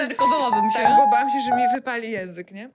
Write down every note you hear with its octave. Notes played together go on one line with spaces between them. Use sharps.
B5
A5
G#5
F#5